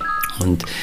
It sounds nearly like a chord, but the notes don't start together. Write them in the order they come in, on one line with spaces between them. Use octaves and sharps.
E6 G#6 D#6